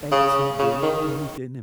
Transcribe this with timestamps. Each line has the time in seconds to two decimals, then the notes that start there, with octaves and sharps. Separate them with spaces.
0.12 C#3
0.59 C#3
0.82 D#3